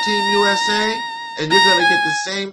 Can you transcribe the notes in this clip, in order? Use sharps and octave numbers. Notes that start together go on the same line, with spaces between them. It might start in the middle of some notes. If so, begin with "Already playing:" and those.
Already playing: A#5
A#5
G#5